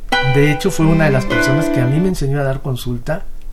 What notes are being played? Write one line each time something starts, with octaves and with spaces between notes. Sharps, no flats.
B4 G5
G3 C5
D4 E4 B4 C5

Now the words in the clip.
De hecho, fue una de las personas que a mí me enseñó a dar consulta